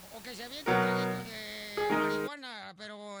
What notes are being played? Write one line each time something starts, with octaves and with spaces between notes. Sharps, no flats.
B2 F#3 B3 A#4
G#4
D#3 G#3 D#4 A#4